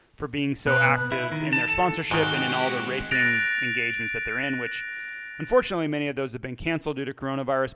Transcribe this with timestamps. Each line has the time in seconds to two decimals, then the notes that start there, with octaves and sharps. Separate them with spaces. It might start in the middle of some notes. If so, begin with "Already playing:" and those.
0.67 B2 F#6
1.12 E4
1.32 D#3
1.53 A5
1.68 A4
2.11 G#2 D#3 G#3 C4 F#4 G4
3.11 F#6 A6 A#6 D7 F7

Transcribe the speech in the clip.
for being so active in their sponsorship and in all the racing engagements that they're in, which unfortunately many of those have been canceled due to coronavirus.